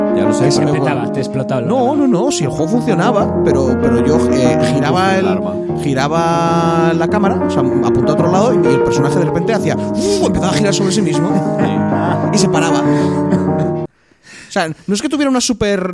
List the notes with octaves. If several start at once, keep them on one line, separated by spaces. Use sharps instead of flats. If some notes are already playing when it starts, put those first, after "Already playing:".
Already playing: G#3 D4
A#2
D4
F4
D#3
F#4
D4
G#3
G#3
G#3
G#3
G#3
F4
F4
F4
F4
D#3
D#4
D#3
D#3
G#3
F1
F3
F1
A#3
A#3
B2
B2
D#4
D#3
D#4
D#4
F3
G#3
G#3
G#3
F3
D#2
F3
D#2
F2
D3
F2
F2
F3
F3
F#2
F#2
D4
A#2
A#2
A#2
G#3
G#1
G#3
F3
A#4
A#4
D3
D3
G#4
F#3
G#2
G#2
D#4
D#4
F#2
D#3
D3
F3
F3
F3
D4
D#3
G#3
D#3
G#2
G#1
G#1
G#1
F#3
D4
D4
D3
F#2
D4
F#2
D#3
A#2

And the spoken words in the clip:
Ya lo sé, Que se pero petaba, te explotaba el No, ordenador. no, no, si el juego funcionaba, pero, pero yo eh, giraba, el el, arma. giraba la cámara, o sea, apuntaba a otro lado y, y el personaje de repente hacía. ¡uh! empezaba a girar sobre sí mismo Sí. y se paraba. O sea, no es que tuviera una super.